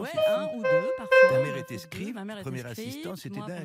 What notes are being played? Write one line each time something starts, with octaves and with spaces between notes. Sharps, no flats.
D#5
C5
C5